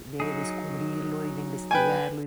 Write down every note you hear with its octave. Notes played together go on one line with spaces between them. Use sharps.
F#3 D#4 G#4
B4 G5 G#5